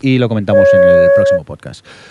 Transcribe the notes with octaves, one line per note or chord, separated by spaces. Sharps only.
C#5